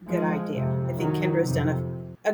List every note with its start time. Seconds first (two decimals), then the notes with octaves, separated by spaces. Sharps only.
0.08 F3 G#3
0.54 F2 C3
0.98 D#3 F#3
1.42 F2 C3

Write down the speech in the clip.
good idea. I think Kendra's done a, a